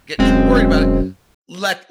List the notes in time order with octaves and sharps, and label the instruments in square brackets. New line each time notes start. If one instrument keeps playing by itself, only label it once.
[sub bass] E1 [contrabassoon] F#2 [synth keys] G#3 C4